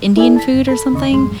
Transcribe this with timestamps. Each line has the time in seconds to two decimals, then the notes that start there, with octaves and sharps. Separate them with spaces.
0.16 E4 A4 D5 E5 G#5
0.36 A5 B6
0.54 G1
0.68 A4 B5
0.92 D#2 C#3 D#5 C#6
1.11 A1 F#2 A2 G#3 C6